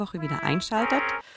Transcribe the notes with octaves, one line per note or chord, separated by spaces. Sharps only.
E4
C4 C#4 G#4 A#4